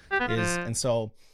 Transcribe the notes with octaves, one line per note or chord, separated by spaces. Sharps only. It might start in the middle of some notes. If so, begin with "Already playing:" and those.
G4
B3
F4
F3